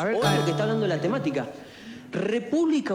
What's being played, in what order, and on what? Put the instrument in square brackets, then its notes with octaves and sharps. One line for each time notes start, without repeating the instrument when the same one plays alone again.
[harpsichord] D3 E4 G#5